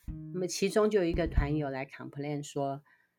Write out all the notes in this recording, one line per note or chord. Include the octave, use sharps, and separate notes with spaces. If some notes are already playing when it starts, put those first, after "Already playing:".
D#3
D#3
C#3
C#3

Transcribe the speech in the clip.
那么其中就有一个团友来 complain 说，